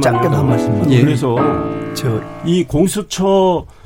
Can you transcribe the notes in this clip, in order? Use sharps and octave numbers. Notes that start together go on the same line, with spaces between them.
F4 F#5 C6
B3 D4 E4 G#4
A1 D3 D#6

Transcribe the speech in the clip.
잠깐만요. 한 말씀만. 예. 그래서 저이 공수처